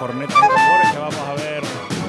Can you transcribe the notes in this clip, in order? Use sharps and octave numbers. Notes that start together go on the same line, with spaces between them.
D6
G#5
C5
A5